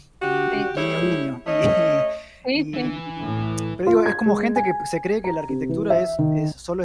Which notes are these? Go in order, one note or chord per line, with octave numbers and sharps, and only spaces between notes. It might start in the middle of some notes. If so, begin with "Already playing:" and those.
F#4 G4
G3 A3 E4 G#4 C#5
A3 C#4 C#5 D#5
E3
A2
F4
G#6
G#3
G#5
A#5
C3
E3
E5
D#3